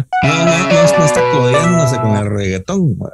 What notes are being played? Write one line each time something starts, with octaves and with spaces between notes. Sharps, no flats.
F#5
C#3 E5
C#3 E5
F#3 D5
C#3
B2 D5
B2 B4
D5
E5